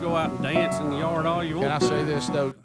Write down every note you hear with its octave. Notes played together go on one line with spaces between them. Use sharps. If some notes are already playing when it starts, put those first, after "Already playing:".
Already playing: F#2
F#3
F#3
F#3
F#3 E5
F#2
F#2
F#2
E2
E2
E2
B2
F#3 F#4
E2
B2
F#3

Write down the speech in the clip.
go out and dance in the oh, yard all you want. Can I to." say this though?